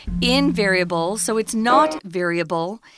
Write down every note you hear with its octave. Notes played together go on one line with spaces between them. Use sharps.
F3
D#3 D#5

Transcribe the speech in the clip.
invariable. So it's not variable.